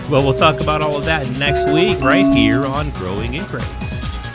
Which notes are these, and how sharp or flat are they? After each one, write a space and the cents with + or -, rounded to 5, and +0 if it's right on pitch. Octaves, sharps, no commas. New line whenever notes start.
G4 +0 D#5 +15
F#4 +0 F5 -25
C#4 +0 E5 +15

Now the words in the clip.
Well, we'll talk about all of that next week, right here on Growing in Grace.